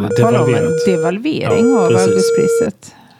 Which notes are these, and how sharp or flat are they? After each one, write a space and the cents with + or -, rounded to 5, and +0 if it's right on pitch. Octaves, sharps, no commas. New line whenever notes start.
A#4 +45
A#4 -15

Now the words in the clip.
man talar om en devalverat. devalvering Ja, av precis. Augustpriset.